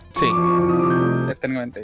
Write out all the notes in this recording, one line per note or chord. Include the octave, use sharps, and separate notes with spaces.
F3 C#6
D6
F3
C#6
C2 C#6
D#6
C3 D6
G6
A3